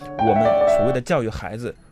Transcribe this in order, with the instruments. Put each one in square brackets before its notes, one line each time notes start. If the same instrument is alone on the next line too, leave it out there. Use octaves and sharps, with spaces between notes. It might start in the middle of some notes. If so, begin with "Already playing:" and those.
Already playing: [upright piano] D3 C#5
G5
F#5
E5
D5
D5
E5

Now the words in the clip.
我们所谓的教育孩子，